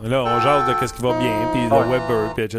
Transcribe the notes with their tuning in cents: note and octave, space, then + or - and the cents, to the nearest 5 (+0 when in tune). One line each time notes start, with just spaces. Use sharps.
F#4 -45 A4 +0 G5 +0
F3 +0 D#4 +30
E3 +0 F4 +10 A#5 -30